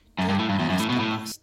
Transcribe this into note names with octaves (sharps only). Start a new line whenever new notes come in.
F#2
G2
A2
G2
E2
F#2
A2
B2
A2